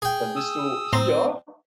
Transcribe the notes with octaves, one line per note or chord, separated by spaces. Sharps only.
G#4 G5
D#6 E6
A2 C4 A#5 C6